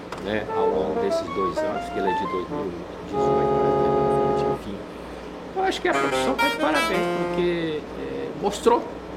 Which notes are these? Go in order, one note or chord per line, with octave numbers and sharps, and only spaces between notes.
A4
D#2
A#3
E4
C#6
D#4
F5
A5
C6
D3
D2 C#3 G#4
C#3
C3
A#4
D#4
E4
F3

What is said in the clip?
né, ao longo desses dois anos, que ele é de 2018, parece. Eu acho que a produção está de parabéns, porque é, mostrou,